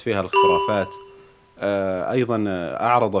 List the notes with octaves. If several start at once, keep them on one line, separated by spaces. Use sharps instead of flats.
G4 B5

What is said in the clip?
فيها الخرافات. آه، أيضا أعرض